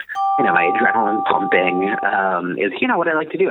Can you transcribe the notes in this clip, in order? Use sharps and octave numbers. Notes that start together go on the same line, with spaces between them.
G5 D6